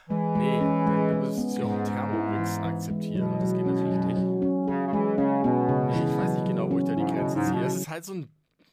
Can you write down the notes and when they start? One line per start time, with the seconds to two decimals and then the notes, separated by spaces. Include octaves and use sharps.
0.09 E3 G#3
0.35 G#3
0.61 C#4
0.87 G#3
1.12 G#3
1.38 B3
1.62 G#2 G#3
1.88 G#3
2.13 E4
2.39 E3
2.64 E3
2.90 G#3
3.15 B2 F#3
3.41 F#3
3.66 C#4
3.91 F#3
4.17 F#3
4.42 C#4
4.68 C#3 G#4
4.87 C#3
4.93 E3 G#3
5.18 C#3 C#4
5.44 B2 B3
5.69 C#3
5.95 E3
6.20 F#3
6.46 F#3
6.71 C#4
6.97 G#2 E4
7.15 B2
7.22 C#3
7.34 G#2
7.47 F#3
7.54 B2